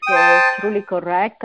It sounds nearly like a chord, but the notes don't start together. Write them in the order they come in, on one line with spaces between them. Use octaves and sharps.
D#6 G5 C5 A5